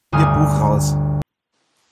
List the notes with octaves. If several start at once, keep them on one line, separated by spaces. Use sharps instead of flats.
G1 D2 G#5 D#6 F6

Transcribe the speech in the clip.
Ihr Buch raus?